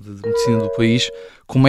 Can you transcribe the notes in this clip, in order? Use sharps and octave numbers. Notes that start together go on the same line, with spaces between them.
A#4
B5
C#5
E5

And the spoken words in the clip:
de medicina do país, como